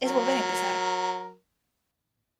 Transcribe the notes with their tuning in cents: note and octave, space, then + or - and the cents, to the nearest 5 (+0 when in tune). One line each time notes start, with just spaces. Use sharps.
F#3 -20 A#4 +0